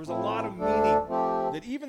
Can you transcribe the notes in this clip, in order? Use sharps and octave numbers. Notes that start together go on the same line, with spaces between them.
A2 F3 C4 E4
D2 D3 A3 D4 A4
F3 A3 C4 G4